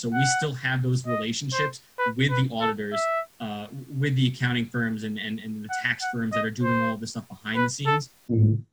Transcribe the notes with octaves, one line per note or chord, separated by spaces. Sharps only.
F#5
D#5
C5
B4
B4
A4
E5
F#5
F#5
D#5
C5
B4
A4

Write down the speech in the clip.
So we still have those relationships with the auditors, uh, with the accounting firms and, and, and the tax firms that are doing all of this stuff behind the scenes, mm-hmm.